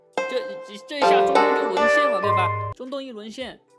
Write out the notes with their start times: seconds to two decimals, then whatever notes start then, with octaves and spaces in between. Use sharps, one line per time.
0.17 C5
1.02 F3 G3 G4 A4 F5
1.35 G#3 D4 F#4 A4 A#4
1.77 D4 D5
2.23 G#2 D#5 C6